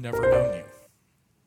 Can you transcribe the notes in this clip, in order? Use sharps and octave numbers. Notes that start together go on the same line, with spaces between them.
A#4
C5
D5